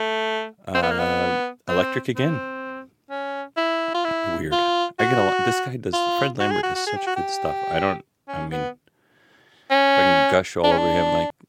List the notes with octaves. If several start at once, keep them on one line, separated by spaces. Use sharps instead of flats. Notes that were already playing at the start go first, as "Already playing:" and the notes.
Already playing: A3
C4
B3
A#3
B3
C4
C4
C#4
E4
F4
E4
F4
F#4
F4
F#4
G#4
F#4
F#4
G#4
G4
F#4
G4
C#4
B3
C#4
D4
C#4
D4